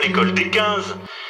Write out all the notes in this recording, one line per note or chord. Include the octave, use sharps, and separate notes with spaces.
G2 F#3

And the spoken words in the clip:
l'école des 15,